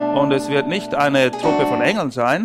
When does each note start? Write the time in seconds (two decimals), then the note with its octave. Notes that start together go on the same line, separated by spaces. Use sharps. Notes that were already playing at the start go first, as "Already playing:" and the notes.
Already playing: B2 A3 D4
1.33 G#4
1.42 G#2 F#3 A3 D4 F#4